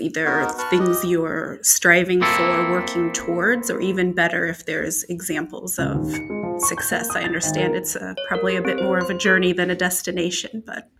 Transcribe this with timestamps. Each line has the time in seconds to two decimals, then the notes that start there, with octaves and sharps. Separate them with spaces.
0.25 B3 D#4 F#4 A#4
0.58 B4 A5 C#6 F6 F#6
0.79 G4 D#5
2.21 A#3 C4 E4 A4
5.78 C#2
5.94 D#2
6.14 C#7
6.30 G#3
6.43 F3
6.63 C#6
6.77 G6
6.91 A#3
7.10 D#6
7.24 A6
7.43 G#1
7.58 A#4
8.17 C#5
8.35 A#4
8.50 G4
8.65 C4
8.78 C5
9.01 C6
9.26 A4